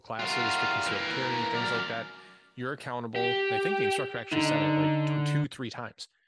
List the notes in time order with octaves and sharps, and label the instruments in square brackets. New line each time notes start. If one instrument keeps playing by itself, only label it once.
[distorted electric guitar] G3 A#4 [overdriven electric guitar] F4 F#4 [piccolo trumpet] F5
[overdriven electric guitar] E3 A#3 [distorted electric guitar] A#4
[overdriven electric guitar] F#2 D5 [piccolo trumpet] F6
[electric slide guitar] G4
[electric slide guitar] D3 [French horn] D#4